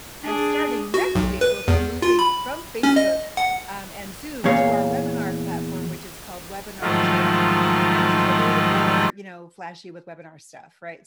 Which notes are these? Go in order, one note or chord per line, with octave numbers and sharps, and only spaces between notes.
D4 G#4
F#4
B1
B4
E2
F4
B5
C#4
D#5
F#5
E2 A#2 C#5 F5
G#2 D#3 F3 F#3 A3 F4